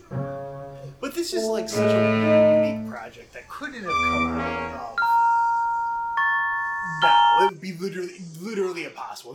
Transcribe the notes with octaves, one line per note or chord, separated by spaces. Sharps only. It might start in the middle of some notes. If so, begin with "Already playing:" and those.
C#3
A3
A2 G#3 A3
D#4
E2 D6
A#3 C#4
A#5 F6
C#6 A6
G#5 A#5 F6 G7